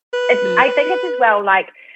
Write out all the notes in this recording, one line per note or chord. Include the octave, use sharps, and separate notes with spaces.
B4